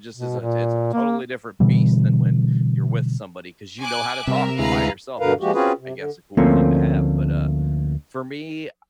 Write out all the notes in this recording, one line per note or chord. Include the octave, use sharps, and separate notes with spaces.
B2
A#2
A#3
B2 D3 E3 G3
G#5 D6 F#6
C3 G3 A#4 E5
D2 G#3 E4 B4 F5 A#5
G2 B2 D3 A#4 B4 F5
F3 G#3 A#3 F#4 G4
C4 C#4 F4 F#4 G#4 B4
C3
D3
D2 F3 A3 A#3 C4 C#4